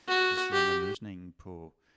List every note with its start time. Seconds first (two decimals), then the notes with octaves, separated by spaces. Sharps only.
0.08 F#4
0.52 G4